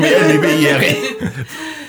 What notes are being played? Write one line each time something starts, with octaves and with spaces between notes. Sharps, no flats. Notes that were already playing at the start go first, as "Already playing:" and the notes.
G#4 A4
F4
F4
G#4
G#4
A4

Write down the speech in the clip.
mehr, liebe Jerry.